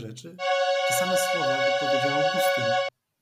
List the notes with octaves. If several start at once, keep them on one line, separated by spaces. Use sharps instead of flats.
C#5 F#5